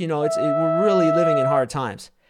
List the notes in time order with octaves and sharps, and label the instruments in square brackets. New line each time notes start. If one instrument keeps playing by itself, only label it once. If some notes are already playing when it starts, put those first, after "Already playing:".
[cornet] E5